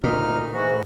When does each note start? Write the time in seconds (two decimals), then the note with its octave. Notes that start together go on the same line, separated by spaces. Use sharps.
0.04 D2 A#2 D#4 F6
0.54 G#2 E3 F#4